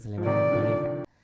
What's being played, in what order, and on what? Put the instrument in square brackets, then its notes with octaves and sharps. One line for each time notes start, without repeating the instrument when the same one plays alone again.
[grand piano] F3
[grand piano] C3 D#3 [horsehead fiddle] D5
[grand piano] D3 F3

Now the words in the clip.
celebrar en pareja.